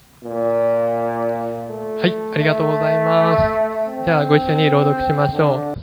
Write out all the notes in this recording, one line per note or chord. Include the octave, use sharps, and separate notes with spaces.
A#2
A3
A3
C4
D3